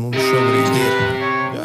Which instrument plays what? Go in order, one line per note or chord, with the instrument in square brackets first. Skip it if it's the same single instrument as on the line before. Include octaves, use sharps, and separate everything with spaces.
[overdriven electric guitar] C3 [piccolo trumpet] D#4
[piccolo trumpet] B4
C#5